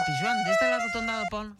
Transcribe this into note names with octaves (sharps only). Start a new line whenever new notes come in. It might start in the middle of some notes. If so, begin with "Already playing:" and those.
Already playing: F#5
E5
F5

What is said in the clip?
Pijuan, des de la rotonda del pont,